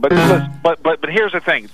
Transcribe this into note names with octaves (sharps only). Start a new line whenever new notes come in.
F3
E3
C#3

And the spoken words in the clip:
But listen, but but but here's the thing.